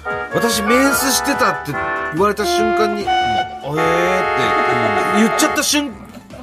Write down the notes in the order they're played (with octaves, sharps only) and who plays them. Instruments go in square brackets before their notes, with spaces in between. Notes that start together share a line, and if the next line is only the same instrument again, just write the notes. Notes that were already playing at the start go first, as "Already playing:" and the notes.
[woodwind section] G#3 B3 G#4 A#4
A#3 C#5
D2 G#2 B2 C#4 F#5 D6
F4 A4 B4 D#5 F6
F#4 G#4 B4 E5 A5
E3 G3 A3 C4 D4 F4
[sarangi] F4
F#5
[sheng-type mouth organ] F#4 G#4 A4 D#5 F5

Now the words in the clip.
私メンスしてたって言われた瞬間に、あえーって、言っちゃった瞬間、